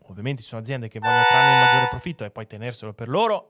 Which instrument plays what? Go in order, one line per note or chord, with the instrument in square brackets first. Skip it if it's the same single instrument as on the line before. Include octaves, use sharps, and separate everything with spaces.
[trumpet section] B4 F#5 A5 A#5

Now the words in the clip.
Ovviamente ci sono aziende che vogliono trarne il maggiore profitto e poi tenerselo per loro,